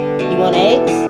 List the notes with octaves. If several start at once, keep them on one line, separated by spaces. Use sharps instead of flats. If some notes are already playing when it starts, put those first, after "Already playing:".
Already playing: D3 G3 B3 B4
B2 A3
E3 G3 B3 A4
A4
E3 G3 B3 A4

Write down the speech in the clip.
You want eggs?